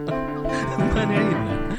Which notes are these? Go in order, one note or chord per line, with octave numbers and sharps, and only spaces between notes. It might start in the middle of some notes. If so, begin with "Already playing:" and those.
Already playing: D3
C4 E4
D3
C4 E4
C3
E3 G3 D4
C3
E3 G3 D4
A2
A3 D4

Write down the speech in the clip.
مانعينا